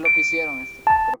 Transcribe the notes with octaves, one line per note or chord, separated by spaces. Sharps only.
D7
A5